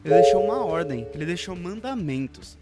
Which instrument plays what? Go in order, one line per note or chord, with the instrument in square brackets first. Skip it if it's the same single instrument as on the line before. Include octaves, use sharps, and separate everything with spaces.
[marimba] G#4 A4 C#5 F5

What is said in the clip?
Ele deixou uma ordem ordem, ele deixou mandamentos.